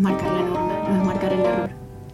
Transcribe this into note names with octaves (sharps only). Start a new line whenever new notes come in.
C4 D#4 G4
G3 D#4 G4
A2 F4
A2 D#4
G3
A2
D4
G3
D4
A#3 F4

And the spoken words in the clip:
marcar la norma, no es marcar el error.